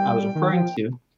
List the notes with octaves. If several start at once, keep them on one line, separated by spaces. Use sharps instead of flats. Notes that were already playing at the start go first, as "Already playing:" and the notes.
Already playing: G3 G5
D#3
F3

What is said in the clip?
I was referring to